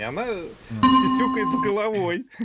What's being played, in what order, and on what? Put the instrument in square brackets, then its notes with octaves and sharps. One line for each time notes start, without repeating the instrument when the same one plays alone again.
[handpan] C4 [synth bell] C6